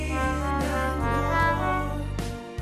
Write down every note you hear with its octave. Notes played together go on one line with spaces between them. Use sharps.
C4
C#4
C4
A#3
E4
F#4